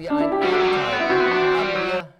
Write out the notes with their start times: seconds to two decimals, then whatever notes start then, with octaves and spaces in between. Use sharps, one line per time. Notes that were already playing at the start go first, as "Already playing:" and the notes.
0.10 D4
0.20 E4
0.32 G4
0.43 G3 F#4
0.51 D3
0.59 F#3
0.68 G3
0.76 C4
0.93 B3
1.00 E4
1.10 C4 F#4
1.21 B3
1.26 F#4
1.31 D4
1.42 C4
1.59 G3
1.75 F#3